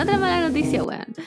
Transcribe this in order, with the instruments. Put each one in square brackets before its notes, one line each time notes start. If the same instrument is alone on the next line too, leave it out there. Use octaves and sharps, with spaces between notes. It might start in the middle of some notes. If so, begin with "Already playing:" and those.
Already playing: [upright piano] F1 E2 C3 D#3
F1
C3 D#3